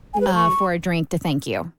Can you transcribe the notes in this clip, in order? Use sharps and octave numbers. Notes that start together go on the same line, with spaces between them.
G#5
B4
C#5
C#6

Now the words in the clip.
uh, for a drink to thank you.